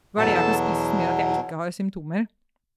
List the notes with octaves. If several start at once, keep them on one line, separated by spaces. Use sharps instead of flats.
E2 B2 F#3 A4 A5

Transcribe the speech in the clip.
Hva er det Mm. jeg kan spise som gjør at jeg ikke har symptomer?